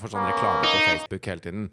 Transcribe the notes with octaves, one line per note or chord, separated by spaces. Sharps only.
A#3 B3 C#4
D#4